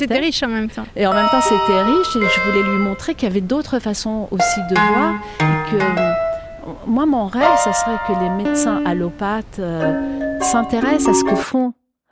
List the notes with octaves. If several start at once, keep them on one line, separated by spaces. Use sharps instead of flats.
D#5 E5 A#5 E6
G4 A#4
A#4 B5
A#4 C5 C#5 D#5 C7
F5
G#3
D#3
G#3
E5
D5 D#5 F5 A#5 C6
D4
C#4 E4 A#4 C5 C#5 D#5
D#5
G4 D5 F#5 C6
C#4 F4 A4
F#4 A#5 D6
E4 G4 G#4 D5 E5 G5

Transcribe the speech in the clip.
C'était riche en même temps. Et en même temps c'était riche et je voulais lui montrer qu'il y avait d'autres façons aussi de voir et que euh, moi mon rêve ça serait que les médecins allopathes euh, s'intéressent à ce que font